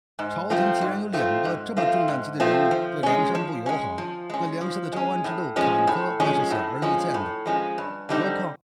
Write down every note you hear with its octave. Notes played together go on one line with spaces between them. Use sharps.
G#2
F3 A3 C4 F4
G#2
F3 A3 C4 F4
G#2
F3 A3 C4 F4
G#2
F3 A3 C4 F4
F3
G#3 C#4
F3
G#3 C#4
F3
G#3 C#4
F3
G#3 C#4
A2
F3 G#3 C#4
A2
F3 G#3 C#4
A2
F3 G#3 C#4
A2
F3 G#3 C#4
G2
D3 G3 C4 D#4